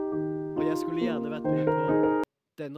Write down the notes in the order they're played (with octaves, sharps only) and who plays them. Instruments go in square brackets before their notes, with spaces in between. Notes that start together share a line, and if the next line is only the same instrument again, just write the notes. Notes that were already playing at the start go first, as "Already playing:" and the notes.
Already playing: [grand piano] D#4 G4
[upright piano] D#3 [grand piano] G4
[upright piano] D#4 [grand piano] F4
[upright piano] A#3
[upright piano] D#3 [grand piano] C5
[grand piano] A#4
[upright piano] D#4 [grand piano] G#4
[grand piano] A#4